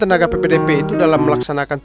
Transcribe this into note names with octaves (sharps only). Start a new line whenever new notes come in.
A#3
F#3
D#3
G3
D#4
B2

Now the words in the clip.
tenaga PPDP itu dalam melaksanakan